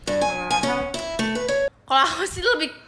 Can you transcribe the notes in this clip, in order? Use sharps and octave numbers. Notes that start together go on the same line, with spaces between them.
G2
G#5
G#5
C#4
E4
A3
B4
C#5